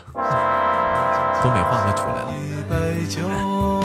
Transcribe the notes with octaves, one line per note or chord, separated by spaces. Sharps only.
G2 A#3 C4 E4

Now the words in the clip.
东北话都出来了。一杯酒，